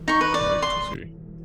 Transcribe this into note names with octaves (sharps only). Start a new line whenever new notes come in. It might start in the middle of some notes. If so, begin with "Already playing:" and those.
D#4 C#6
B4
D5
C6